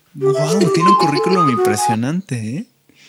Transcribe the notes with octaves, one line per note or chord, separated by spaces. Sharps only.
G4
E5
A4
G4
C6
G#5
A4
D#6
F#4
G#5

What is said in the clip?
Wow, tiene un currículum impresionante, ¿eh?